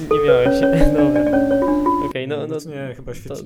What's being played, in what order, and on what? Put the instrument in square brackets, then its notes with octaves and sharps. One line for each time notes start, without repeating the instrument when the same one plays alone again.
[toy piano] A4
B4
C#4 C#5
C#4 C#5
D4 D5
D4 D5
D4 D5
D5
C#4 C#5
C#4 C#5
F4
D4
F4